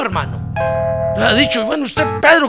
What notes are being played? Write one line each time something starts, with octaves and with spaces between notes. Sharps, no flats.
D#1 F#2
C5 E5 G#5
G2 A#2 A4 G#5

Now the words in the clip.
hermano. Le ha dicho, bueno, usted Pedro,